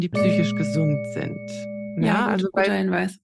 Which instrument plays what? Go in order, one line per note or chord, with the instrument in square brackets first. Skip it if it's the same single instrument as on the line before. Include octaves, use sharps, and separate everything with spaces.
[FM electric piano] A#2 G#3 D5 C#7